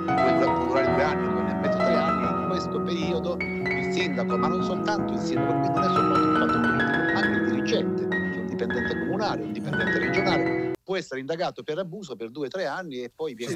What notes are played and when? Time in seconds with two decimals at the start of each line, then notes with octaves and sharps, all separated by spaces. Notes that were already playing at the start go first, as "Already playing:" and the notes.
Already playing: F#2 E3 D#6
0.08 C#3 F#5
0.18 E5
0.28 E3
0.47 E2 A#5
0.67 B2
0.76 E5
0.87 E2
1.07 F#3
1.26 G#2
1.45 F#3
1.64 F#3 D#5
1.75 D#5
1.80 D#2 E5
1.95 D#6
2.05 F#3 E6
2.23 E2 D#6
2.43 E2
2.63 F#3
2.82 F#3
3.02 E2
3.21 E2
3.41 F#3 C#7
3.61 C#3 B6
3.71 C#7
3.80 F#3
4.00 F#3 B6
4.20 F#3
4.30 D#6
4.39 D#2
4.59 C#2
4.78 E3
4.98 C#2
5.18 E3
5.36 C#3
5.57 C#3
5.76 F#3 D#6
5.96 D#3 E6
6.15 D#3 E6
6.35 D#2 F#6
6.49 E6
6.54 D#2
6.64 F#6
6.74 C#3
6.80 G#6
6.93 E3 G#6
7.09 G#2 A#6
7.23 G#6
7.33 E3
7.52 G#2
7.73 F#3
7.92 F#3
8.11 F#2 A#6
8.31 F#2
8.51 F#2
8.70 D#2 G#6
8.77 A#6
8.85 E3 G#6
9.09 C#3
9.28 D#3
9.49 G#2
9.68 F#3 F#6
9.80 G#6
9.87 E3 A#6
10.03 B6
10.08 C#3
10.16 C#7
10.27 E3
10.32 B6
10.46 B2 B6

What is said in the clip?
può, dura- può durare due anni, due anni e mezzo, tre anni e in questo periodo il sindaco, ma non soltanto il sindaco, qui non è soltanto un fatto politico, anche il dirigente, che è un dipendente comunale, un dipendente regionale, può essere indagato per abuso per due o tre anni e poi viene...